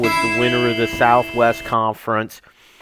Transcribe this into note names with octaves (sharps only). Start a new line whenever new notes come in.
E4 C7 E7
G#6 F#7 G7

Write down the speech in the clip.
was the winner of the Southwest Conference.